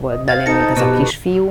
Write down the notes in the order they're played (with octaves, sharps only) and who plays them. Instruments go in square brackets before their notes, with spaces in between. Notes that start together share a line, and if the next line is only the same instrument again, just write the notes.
[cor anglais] D#5
[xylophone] C5 G#6 A6 [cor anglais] F5
[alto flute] D#4 [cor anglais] A4 [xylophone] A#6 C#7
[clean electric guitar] B2 [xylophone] G4 D#5 [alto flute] B4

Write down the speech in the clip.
volt belém, mint ez a kisfiú